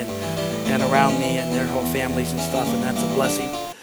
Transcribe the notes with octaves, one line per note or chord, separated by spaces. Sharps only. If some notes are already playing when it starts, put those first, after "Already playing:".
Already playing: A3
G2
E3
E3 G3
A2
A2 A3
E3 G3
E3 A3
F2 C#4
E3
E3
E2 E4
E2
E2
E2
E2
E2
E3 C#4
C#3 C#4
G2 A#3
G2
E3 A#3
G2
D3 D4
D3
F4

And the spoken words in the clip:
and, and around me and their whole families and stuff. And that's a blessing.